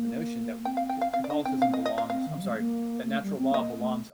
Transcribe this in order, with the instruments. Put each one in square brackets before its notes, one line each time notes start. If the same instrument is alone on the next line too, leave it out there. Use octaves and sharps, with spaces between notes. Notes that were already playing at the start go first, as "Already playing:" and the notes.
Already playing: [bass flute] A#3
[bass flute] C4 [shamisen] G5
[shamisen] F5
G5
F5
[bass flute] C4 [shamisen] F5
[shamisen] D5
[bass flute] D4 [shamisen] D#5
[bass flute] C4 [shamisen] G5
[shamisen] F5
D#5
D#5
F5
[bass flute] C4 [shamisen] F5
[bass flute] D#3
F3
G3
A3
A#3
A3
G3
C4
[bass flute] A#3 [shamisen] D#5
[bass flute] A3